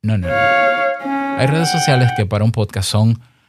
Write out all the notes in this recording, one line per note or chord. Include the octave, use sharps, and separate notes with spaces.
C#5 F5
C#4
F#5 G5